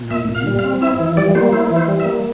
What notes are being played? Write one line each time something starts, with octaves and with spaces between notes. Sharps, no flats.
A#2 E5
A#2
F5
G3
F5
C4
E4 E5
E3
G3 D5
A#3 C5
E4 C5
E3
C5
G3
E5
A#3